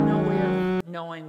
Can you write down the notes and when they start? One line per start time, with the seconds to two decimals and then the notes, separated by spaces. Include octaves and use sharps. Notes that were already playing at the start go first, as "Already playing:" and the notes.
Already playing: D#3 F#3 G#3 C#4